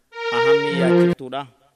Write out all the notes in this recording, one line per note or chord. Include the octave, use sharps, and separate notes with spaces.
A#4
F3